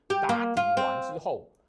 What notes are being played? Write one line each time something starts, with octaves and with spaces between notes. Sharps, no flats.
G4
A#3
F4
C4